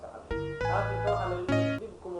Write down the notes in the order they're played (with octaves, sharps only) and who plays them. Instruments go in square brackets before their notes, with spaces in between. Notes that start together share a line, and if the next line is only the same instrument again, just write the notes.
[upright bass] G1 E4 [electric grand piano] A#4
[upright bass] A1 [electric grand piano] B4 G#5
[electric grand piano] F5
[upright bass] A2 [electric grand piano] C#4 D#5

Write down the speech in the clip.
tacala aakhirka waxaa la yidhi yuxbibkum